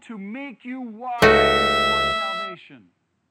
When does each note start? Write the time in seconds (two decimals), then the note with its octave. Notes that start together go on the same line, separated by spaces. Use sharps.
1.22 C#2 A3 D#4 F#4 E5